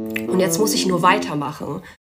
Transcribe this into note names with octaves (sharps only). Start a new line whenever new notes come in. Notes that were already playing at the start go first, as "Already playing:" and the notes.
Already playing: A2
A#2
E3
G2
F2
E2
F2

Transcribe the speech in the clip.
und jetzt muss ich nur weitermachen.